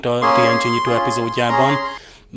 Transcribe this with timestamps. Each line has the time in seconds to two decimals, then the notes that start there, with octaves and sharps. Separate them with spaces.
0.21 A#3 C#4 G#4 C6
0.86 C#4 F4 G#4
1.49 C#4 G#4 A#5
1.71 C6